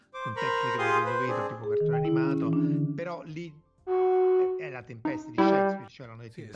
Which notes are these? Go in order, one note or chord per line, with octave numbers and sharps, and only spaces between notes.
C5 D6
A#4 C5 A#5 B5 C#6
F4 G4 G#4 F5 C6 D#6
B4 C5
C4 D4 G#4
G#4
D#3
G5
E4
C#4
E3
D4
D3
F#4
D#4
G3 E4